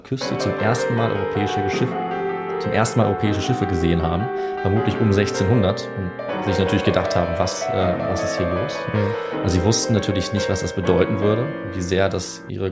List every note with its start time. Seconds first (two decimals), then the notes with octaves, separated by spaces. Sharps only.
0.21 D3 G3 C4 B4 C#5
0.40 C5 D5
0.58 A#4 C5
0.78 A#4 C5
0.97 A4 B4
1.15 G#4 A#4
1.35 F#4 G#4
1.49 F#4
1.53 G4
1.73 G#2 F3 A3 C4 F#4 G#4
1.91 F#4 G#4
2.11 G4
2.29 G4 A4
2.49 G#4 A#4
2.64 C5
2.74 A4 B4
2.99 F#4
3.24 D#3 G#3 C4 D#4 G4
3.44 F#4
3.62 G4
3.81 F#4
4.00 F#4
4.15 F#4
4.20 G4
4.38 F#4
4.57 G4
4.76 B2 G#3 C#4 F#4 G#4
4.95 G4 A4
5.34 A#4 C5
5.53 C5 D5
6.19 D5
6.28 G2 D#3 F#3 B4 C#5
6.47 A#4 C5
6.66 B4 C#5
6.85 C5 D5
7.04 D5 E5
7.23 D5 E5
7.42 B4 C#5
7.61 E5 F#5
7.80 G#2 E3 A3 C4 D#5 F5
7.99 D5 E5
8.18 C#5 D#5
8.37 C5 D5
8.51 D5
8.56 B4 C#5
8.75 B4 C#5
8.95 A#4 C5
9.13 A4 B4
9.32 D#3 G3 C4 D#4 A4 B4
9.57 A#4 C5
9.83 C5
9.96 C#5
10.09 C5
10.23 C#5
10.36 A#4 C5
10.83 A2 F3 A#3 C#4 B4 C#5
11.22 C5 D5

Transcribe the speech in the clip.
Küste zum ersten Mal europäische Schiff, zum ersten Mal europäische Schiffe gesehen haben, vermutlich um 1600 und sich natürlich gedacht haben, was, äh, was ist hier los? Mhm. Also sie wussten natürlich nicht, was das bedeuten würde, wie sehr das ihre